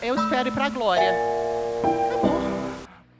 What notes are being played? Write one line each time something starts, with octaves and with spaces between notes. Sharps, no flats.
A3 B5 E6
A#2 E5 F#5 G#5
E4 G5
C2 E3